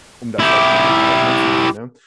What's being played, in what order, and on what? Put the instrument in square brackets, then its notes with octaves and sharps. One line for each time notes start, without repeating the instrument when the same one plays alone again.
[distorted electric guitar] E4 G4